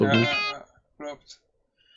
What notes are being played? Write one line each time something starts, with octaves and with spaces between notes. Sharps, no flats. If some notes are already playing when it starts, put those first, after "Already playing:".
C5
F4
G#4